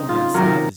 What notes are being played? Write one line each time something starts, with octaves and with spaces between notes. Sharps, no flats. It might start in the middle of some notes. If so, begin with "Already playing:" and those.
Already playing: C#3 C4 D#4
F4
C3 D#3 F#3 A#4